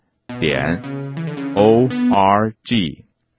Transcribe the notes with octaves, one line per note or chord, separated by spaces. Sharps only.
B2
C#3
B2
C#3
E3
D3
C#3
C#3
D3
B3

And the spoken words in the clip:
点 o r g，